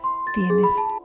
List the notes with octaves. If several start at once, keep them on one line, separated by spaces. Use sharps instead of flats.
C6
A6
G#4
B5
A5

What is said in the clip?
tienes